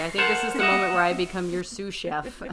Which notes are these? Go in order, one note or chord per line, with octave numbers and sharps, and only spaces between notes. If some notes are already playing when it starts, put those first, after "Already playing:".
A#4 C5 F#5 A5
D#5 E5 F#5